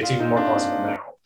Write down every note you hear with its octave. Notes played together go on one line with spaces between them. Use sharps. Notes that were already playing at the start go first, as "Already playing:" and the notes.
A#2 F4
G#3 C4 D#4 F4
A#2 D4
G#3 C4 F4
A#2